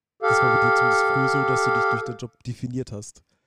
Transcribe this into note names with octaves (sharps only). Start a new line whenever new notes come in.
G4 A4 F5